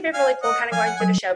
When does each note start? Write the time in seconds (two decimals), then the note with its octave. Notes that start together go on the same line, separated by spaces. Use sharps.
0.14 F5 G#5
0.42 D#5 F#5
0.72 F3 F5 G#5
0.86 F#5
0.96 F#3 G#5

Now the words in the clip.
been really cool kind of going through the show